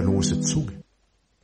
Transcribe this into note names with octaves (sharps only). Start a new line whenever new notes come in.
D#3 F#3 G3 B3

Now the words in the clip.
lose Zunge,